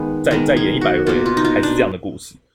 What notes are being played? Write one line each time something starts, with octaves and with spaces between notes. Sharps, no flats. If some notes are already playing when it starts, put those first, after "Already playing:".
Already playing: D#3 G#3 B3
D#3 G#3 B3 A#4
G#4
F#4
B2 A#3 F4
F4
D#4
F4
D4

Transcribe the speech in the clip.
再再演一百回还是这样的故事，